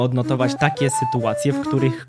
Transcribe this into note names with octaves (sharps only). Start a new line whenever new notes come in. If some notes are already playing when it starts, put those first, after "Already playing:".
D#4
C#4
G5
B4
A5
D5
C#4
D#4
E4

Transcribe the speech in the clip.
odnotować takie sytuacje, w których